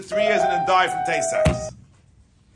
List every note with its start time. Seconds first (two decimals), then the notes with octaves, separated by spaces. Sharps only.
0.12 D#5
0.19 E5
0.26 F5
0.33 F#5
0.40 G5
0.88 F#5
1.11 E5
1.35 D#5